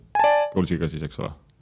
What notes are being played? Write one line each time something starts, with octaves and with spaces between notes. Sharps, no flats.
D5 G#5 A5